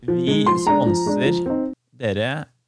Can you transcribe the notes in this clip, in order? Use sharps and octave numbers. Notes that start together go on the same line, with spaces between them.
F3
G#3 D#4
F3 C6
G#3 D4 A#5
F3
G#3 D4
F3
C4 D#4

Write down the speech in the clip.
vi sponser dere